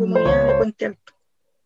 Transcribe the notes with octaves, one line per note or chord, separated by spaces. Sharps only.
C5
C#2 C#5
C5